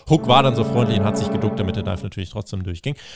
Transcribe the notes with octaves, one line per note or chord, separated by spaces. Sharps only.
C#3 G3 A3